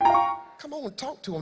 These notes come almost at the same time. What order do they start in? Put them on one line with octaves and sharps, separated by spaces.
G5 A#5 F5 C#6